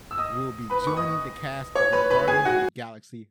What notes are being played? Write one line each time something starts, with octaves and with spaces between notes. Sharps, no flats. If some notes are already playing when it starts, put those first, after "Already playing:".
E6
D#5 D#6
B4 B5
C#6
D#5 D#6
C#5 C#6
B4 B5
B4 B5
G#4 G#5
F#4 F#5